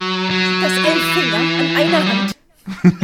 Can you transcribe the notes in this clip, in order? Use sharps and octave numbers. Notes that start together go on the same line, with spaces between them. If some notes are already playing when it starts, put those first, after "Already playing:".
Already playing: F#3
F#3
E3
F#3
G3